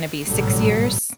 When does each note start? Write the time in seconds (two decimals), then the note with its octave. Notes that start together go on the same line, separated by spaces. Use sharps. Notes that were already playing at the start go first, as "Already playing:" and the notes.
0.25 A1 G#2 B2 D3 F#3 G3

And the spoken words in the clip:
to be six years